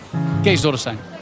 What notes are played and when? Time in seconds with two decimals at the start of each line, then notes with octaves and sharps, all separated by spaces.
0.13 C#3 E3
0.33 G#2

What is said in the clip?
Kees Dorrestein.